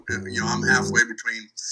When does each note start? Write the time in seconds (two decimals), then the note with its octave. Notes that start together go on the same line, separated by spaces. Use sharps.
0.09 G2 F#4
0.36 D#3 G#3 F4
0.63 G2 G4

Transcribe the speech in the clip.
uh, You know, I'm halfway between.